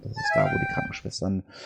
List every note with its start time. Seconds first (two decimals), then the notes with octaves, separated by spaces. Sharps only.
0.17 A5
0.24 G#5
0.31 E5
0.38 F5
0.45 G5